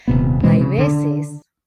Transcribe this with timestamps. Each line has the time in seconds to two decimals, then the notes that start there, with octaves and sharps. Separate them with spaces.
0.08 D#1 C3 B3
0.43 B2 E3 G#3 C4
0.59 C#3
0.79 D3